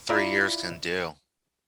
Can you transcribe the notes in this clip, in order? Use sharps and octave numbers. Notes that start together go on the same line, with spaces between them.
E4 F4 D5 E5 A#5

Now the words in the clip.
three years can do.